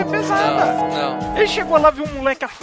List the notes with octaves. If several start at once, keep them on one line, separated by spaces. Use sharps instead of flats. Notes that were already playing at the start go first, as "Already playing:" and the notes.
Already playing: G2 D#3 D5
D#5
E5
F5
F#5
G#5